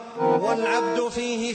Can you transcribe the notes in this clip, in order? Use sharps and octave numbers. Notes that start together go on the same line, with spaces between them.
D#3 F3 B3 C4 A#4 B4
D#3 C4 C#5 D#5 A#5
E4 A#4